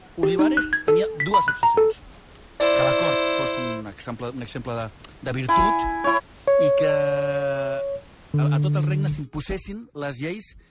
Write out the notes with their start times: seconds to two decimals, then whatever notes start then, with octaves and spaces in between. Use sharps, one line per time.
0.23 G4
0.39 D#4
0.57 F#6
0.73 G#6
0.88 A4
1.20 B6
1.34 B5
1.48 F#6
1.63 A#5
1.77 A4
2.60 E4 C5 D5
5.48 E4 G#5
6.04 E4 C#5
6.48 C#5
8.34 D3